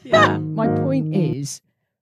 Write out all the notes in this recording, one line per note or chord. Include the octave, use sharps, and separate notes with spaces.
G#2 D#3 F#3 A#3 D#4
G#2 F#3 A#3 D#4
F3